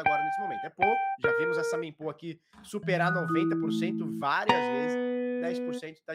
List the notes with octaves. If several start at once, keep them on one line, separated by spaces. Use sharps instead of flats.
G5
G5
A#4
E3
D#6 F#6
E4 D#6
A3
B3 A#5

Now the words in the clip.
agora nesse momento. É pouco, já vimos essa mempool aqui superar 90% várias vezes. 10% tá